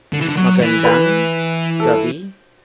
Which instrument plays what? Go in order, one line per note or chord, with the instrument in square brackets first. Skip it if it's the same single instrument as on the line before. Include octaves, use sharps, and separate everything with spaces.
[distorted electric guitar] D3
E3
D3
F#3
E3
[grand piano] B4
A4